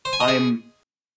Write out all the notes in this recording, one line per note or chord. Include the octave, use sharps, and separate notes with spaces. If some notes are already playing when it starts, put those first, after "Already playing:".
C5
G#5
D#5
G#4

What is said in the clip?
I'm